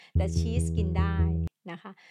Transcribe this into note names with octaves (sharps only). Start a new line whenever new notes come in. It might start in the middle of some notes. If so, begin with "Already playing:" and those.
E2
E2
E2
E2
E2
E2